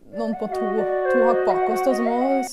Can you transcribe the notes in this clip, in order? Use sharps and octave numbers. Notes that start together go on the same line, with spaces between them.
D5
F#5
F#4 D#5
D5
C5
D#5
F#5
F#5
D#5
F#5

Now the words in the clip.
noen på to, to hakk bak oss da, som